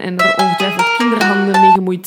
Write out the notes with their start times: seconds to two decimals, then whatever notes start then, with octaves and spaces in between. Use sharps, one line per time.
0.19 E5
0.39 G#5
0.60 G#4
0.79 A#4
1.00 A#3
1.21 F#4
1.54 A5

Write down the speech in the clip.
en er ongetwijfeld kinderhanden mee gemoeid